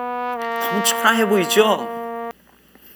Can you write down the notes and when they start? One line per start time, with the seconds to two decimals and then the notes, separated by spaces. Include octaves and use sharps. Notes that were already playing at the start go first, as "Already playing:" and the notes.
Already playing: B3
0.37 A#3
1.07 A#3
1.78 A#3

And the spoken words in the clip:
너무 초라해 보이죠?